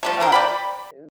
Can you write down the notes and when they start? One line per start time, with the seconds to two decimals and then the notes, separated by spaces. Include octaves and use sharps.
0.03 F3 G3 A3
0.20 D3 A#4 C5
0.32 D5 G5 B5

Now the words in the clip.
uh,